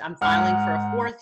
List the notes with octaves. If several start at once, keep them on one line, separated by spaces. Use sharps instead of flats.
G#2 F#5 F6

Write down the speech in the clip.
I'm filing for a fourth.